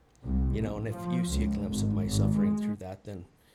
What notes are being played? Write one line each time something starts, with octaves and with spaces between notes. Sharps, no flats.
C2
A1
F3
C#2
G#1
G#1
G#3